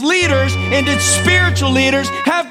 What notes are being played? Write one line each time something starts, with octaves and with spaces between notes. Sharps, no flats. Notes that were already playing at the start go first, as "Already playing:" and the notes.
F#2 D5
C#5